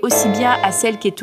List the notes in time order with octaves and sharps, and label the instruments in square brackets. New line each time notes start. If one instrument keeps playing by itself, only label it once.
[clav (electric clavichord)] G#2 [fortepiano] E4 A4 [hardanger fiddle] F4 [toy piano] D5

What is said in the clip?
aussi bien à celle qui est